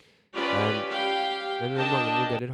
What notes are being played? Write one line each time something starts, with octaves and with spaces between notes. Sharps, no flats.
C#4 F4 G4 B4 D5
G4 F5 G5
D4 A#4 D#5 G5 A5